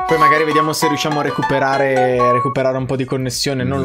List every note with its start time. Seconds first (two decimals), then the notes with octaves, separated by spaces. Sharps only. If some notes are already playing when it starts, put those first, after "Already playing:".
Already playing: F#4
0.09 B5
0.20 C#6
0.35 B4 D5
0.51 C#6
0.81 F#4 B5
1.11 G#5
1.27 B4 D5
1.42 A5
1.73 G#4 G#5
1.96 F#5
2.19 C#5 G#5